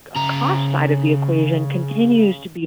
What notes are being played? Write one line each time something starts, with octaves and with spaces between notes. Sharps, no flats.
C#3 A#5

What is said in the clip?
cost side of the equation continues to be